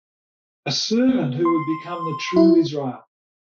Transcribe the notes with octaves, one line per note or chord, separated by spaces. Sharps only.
B3
C6
E4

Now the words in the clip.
a servant who would become the true Israel,